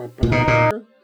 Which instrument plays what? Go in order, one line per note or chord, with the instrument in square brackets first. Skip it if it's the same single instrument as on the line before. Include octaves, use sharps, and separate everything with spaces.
[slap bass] A#2
[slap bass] B2 [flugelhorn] D#4
[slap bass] A#2